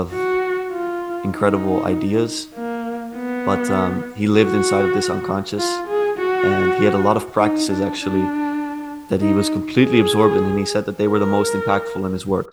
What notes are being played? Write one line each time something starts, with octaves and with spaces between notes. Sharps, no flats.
F#4
F4
D#4
A#3
B3
F#4
F4
G#4
F#4
D#4
D4
D4
D#4
G#4
A#4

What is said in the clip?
of incredible ideas but um, he lived inside of this unconscious and he had a lot of practices actually that he was completely absorbed in and he said that they were the most impactful in his work